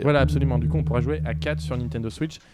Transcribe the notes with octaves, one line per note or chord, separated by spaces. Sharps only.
D#2 D3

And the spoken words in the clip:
Voilà, absolument. Du coup, on pourra jouer à 4 sur Nintendo Switch.